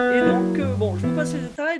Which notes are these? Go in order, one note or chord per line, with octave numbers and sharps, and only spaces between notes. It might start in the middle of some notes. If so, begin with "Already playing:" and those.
Already playing: B3
F#3 A#3 E4
G2
E3 B3 E4